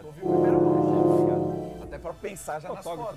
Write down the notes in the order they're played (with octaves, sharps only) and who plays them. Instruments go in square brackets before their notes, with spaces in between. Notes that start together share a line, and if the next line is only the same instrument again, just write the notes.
[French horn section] G#2 D3 F3 D#4 F4 F#4